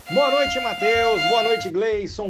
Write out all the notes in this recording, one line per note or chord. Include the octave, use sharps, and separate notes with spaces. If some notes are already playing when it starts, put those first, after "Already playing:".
F5
F5
F5